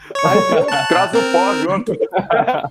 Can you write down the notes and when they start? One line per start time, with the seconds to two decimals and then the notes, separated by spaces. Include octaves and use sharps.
0.15 C#5 C#6
0.68 A5 F#6
1.13 C4 A#4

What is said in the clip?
Aí. Traz o pó junto.